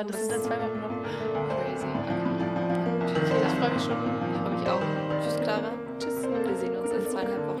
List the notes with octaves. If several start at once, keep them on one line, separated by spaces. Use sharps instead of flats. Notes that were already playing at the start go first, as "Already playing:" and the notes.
A3 A4
A#2
A#2
A3 A4
A3
A#2
D3 A#4
A3
D2
A3 C5
C4
D2
A2 D5
F3
A2
F3 D5
F3
F3
A#3
C2
D#3
C3 C5
C2
D#3
A#2
A#2
A#2
F3
A#2
A#2
G3 C5
D#3
G3
D#3 D5
A#3
A#3
A#3
A#3
C3
C3 A#4
C3
C5
A#3 A4
A#3 A#4
A#3
D4
A#4
D4 A4
D4
A#3
D3